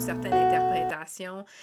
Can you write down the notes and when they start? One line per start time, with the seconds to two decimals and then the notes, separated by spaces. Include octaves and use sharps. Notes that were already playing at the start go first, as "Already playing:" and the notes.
Already playing: B1 B2 A3
0.32 F#4